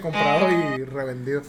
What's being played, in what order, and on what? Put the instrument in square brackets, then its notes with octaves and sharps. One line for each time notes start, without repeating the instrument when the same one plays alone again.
[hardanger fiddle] G#3 [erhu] D#5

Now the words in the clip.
comprado y revendido.